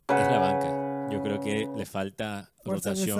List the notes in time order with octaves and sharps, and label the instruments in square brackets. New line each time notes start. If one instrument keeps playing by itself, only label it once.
[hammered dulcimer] C#3 B4 F#5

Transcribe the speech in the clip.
es la banca. Yo creo que le falta rotación.